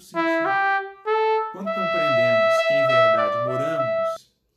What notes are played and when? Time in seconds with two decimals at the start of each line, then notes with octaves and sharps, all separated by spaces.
0.16 E4
0.46 G4
1.07 A4
1.67 E5
2.58 E5
2.88 E5
3.18 D5
3.48 E5
3.79 E5